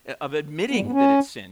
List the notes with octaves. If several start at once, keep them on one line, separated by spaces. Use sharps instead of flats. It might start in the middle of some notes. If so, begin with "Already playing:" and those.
B3
G3
G#2
B3
C#4